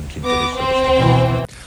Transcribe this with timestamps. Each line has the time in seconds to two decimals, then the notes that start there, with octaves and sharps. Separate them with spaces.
0.24 B3 D6 A#6
0.56 C4 C5 G5
0.97 B2 E3